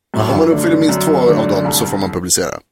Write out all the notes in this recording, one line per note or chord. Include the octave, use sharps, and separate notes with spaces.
F#2
D3 A3 D4
F#2
D3 A3 D4
C2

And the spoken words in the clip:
Om man uppfyller minst två av dem så får man publicera.